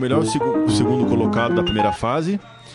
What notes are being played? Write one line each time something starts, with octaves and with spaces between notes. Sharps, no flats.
A2
A5
A#4
D#4
G#2
G#4
G2
G#3
F#6
F3
F7
G#5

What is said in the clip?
o melhor segundo colocado da primeira fase.